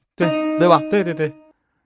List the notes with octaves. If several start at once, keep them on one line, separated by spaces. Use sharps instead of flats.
D#4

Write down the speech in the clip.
对对吧？对对对，